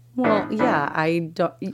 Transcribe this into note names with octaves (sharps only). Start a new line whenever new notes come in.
A2 E3 B3 D4
A2 E3 B3 D4